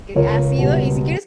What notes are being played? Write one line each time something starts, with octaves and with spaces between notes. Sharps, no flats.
C#2 A#4 C#5
B2 G3